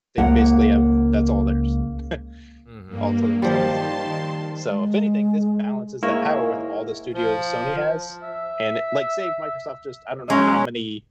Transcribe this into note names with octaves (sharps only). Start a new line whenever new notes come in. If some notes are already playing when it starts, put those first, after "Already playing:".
C#2 A#3 C#5 F#5
G2 A#3
D#3 F3 G3 A5 C6
G#3
G#2 A#3 E4 C#5
F3
E5
F#3 G#3 C#4